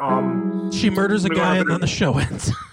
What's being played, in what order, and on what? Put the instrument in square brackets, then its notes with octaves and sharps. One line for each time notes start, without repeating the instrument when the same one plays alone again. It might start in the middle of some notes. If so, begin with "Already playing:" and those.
[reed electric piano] F#3 G3 E4 G#4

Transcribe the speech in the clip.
Um, She murders a guy and then the show ends.